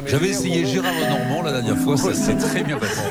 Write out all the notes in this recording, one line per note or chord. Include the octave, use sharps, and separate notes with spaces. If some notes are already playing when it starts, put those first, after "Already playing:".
C4
C3 F3 C4 E4 G4 B4
D3 E3 A3 G4 D#5 F#5
E3 C4 D4 D#4
D#3 G#3 B3 C4 E4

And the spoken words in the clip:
mais J'avais Julien essayé Courbet- Gérard Lenormand la dernière fois, ça s'est très bien passé.